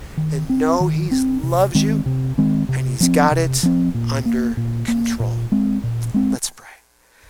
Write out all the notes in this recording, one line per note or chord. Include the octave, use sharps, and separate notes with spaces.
D#3
C4
D#3
C4
C3
D#3 G#3 C4
C3
D#3 G#3 C4
C3
F3 C4
C3
F3 C4
A#2
A#3
A#2
A#3
A#2
G#3 C4
A#2
G#3 C4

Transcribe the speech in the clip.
and know he loves you and he's got it under control. Let's pray.